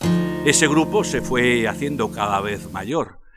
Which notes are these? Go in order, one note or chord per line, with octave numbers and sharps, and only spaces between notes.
D2 F3 D#4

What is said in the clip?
Ese grupo se fue haciendo cada vez mayor,